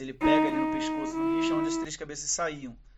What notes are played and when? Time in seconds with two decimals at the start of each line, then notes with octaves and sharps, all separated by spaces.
0.22 D#4
0.52 D#4
1.14 E4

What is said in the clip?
Ele pega ali no pescoço do bicho onde as três cabeças saíam